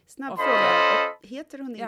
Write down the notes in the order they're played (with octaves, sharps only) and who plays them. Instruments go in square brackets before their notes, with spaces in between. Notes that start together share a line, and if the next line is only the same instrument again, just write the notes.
[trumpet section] C#4 F4 A4 C5 D#5 B5